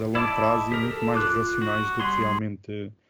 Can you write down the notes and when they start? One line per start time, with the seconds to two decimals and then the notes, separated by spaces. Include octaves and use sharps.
0.15 E4 D5 D#5 A5 D6
0.72 G4 A#4
0.91 A4
1.14 F4 D6 F#6
1.62 F#4
2.00 G3 G#4 C6